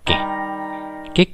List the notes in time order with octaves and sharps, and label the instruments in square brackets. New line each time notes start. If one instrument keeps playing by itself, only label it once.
[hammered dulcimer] D#3 G3 A#5